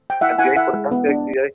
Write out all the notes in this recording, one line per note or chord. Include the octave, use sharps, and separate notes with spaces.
G5
E4 E5 F#5
E4 F#5 G#5
E4 E5 F#5
G#3
B3
D4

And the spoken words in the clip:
cantidad importante de actividades